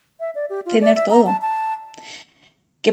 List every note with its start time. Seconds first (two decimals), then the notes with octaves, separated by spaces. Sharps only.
0.20 E5
0.35 D5
0.50 G4
0.66 F4
0.81 D5
0.95 E5
1.10 A#5
1.26 A5
1.42 A5